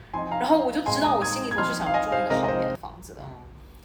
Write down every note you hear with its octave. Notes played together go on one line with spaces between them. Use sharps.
F3 C4 D#4 G#5 C6
F5 A#5
A#2 G#3 C4 D#4 G#5 C6
A#5 D#6
D#6 G#6
G#6
F3 C4 D#4 C6 F6
F5
D#5 G#5
C5 F5
C3 G#3 C4 D#4 A#4 D#5
D#5
C5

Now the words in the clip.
然后我就知道我心里头是想要住那个好一点的房子的，